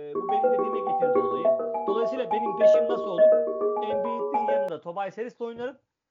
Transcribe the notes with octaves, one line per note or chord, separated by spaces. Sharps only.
G4
G5
B4
G4
G4
G5
B4
G4
G4
E5
A#4
G#5
G4
E5
A#4
G#5
G4
D#5
A#4
G4
G4
D#5
A#4
G4
G#4
G#5
C#5
B5
G#4
G#5
C#5